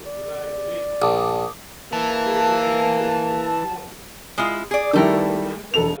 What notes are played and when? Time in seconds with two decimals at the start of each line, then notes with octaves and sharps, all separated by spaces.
0.06 D5
1.02 A#1 A5 D6 D#6
1.93 E3 A#3 A5
4.38 G#3 E4 F4
4.71 G#4 D5
4.93 D#3 G3 A3 E4 A4 A#4
5.74 E1 A4 F7